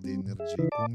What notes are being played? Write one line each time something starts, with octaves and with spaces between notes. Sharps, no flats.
G3 C4
A2
G#4 E5
C#3 E3 D#4 E4 B4
D5 A5 D6